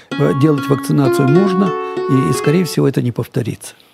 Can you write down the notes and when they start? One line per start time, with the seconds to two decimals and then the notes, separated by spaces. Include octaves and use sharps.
0.11 C#4
0.58 C#4
1.05 F4
1.28 F4
1.35 F#4
1.66 A4
1.97 F#4
2.34 G#4
2.44 A4